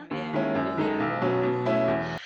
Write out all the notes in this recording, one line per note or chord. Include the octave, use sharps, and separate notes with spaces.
D#2
D#3 G#3 C#4 E4
F#2
D#3 G#3 D#4 A4
B1
B2 F#3 C#4
B2
A3 C#4 E4
E2